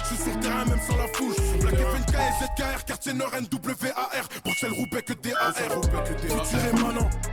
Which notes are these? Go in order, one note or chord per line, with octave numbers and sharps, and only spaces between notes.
E4
A3
A#5
B6
A4
G4
F#4
C5
D#5 G#5 A5
C#7 F7 F#7
D#5 E6 F#6 G6
E4 G#4 B4 C5
G4 C5 D5
B1 D#4 A4 D6
G#2 D3 B3 F5 D7
E3 A3 A#3 C#4 D4 F4
F6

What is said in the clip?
je suis sur le terrain même sans la foule. Black FNK et ZKR, quartier Nord NWAR, Bruxelles Roubaix que DAR. Futur et maintenant,